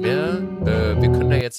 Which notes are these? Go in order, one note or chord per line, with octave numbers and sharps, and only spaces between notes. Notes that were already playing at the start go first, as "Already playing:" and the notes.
Already playing: F#3 F#4
G3
E2
B2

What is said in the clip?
mehr, äh, wir können da jetzt